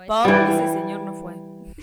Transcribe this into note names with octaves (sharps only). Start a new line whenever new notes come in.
E3 G3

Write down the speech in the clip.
ese Pop, día que- ese señor no fue.